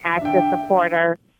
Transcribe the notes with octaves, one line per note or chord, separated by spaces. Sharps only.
D4 E5 G5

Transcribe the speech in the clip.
active supporter